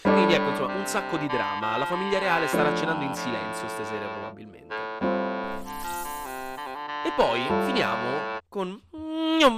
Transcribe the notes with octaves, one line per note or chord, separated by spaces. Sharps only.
A2 G3 D4 A4 D5
C3
D3
F3
D3
C3
A2 F3 A3 D4
G2
A2
A2
A2 G3 C4 F4 C5
D3
F3
D3
C3
D3
C3
D3
D3
C3
A2 G3 F4 A4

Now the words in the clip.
Quindi ecco, insomma, un sacco di dramma. La famiglia reale starà cenando in silenzio stasera probabilmente. E poi finiamo con